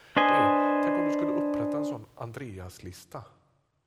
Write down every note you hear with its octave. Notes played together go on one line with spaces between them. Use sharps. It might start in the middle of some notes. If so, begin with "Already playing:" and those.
D4 B4 C5 D#5 G#5